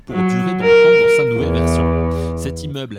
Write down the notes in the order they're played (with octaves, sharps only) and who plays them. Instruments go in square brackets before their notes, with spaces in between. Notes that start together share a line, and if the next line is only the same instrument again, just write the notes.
[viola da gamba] F#3
A#4
E2